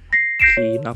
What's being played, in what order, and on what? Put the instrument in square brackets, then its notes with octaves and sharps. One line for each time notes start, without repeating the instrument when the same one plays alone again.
[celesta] A#6 C7
G6 A#6 C7 D7 E7
C#5